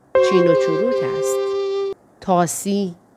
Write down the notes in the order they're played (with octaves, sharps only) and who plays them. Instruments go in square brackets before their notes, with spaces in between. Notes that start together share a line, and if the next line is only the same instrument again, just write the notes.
[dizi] F#4 G4 [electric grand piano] C5
[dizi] G#4
G4
G#4
G4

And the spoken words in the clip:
چین و چروک است. تاسی